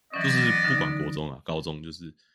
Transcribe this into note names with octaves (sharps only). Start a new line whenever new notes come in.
E3 F#3 B3 C#4 D5 D#5
D3 D#4